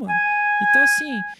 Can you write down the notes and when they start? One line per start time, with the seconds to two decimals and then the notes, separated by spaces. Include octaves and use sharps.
0.09 G#5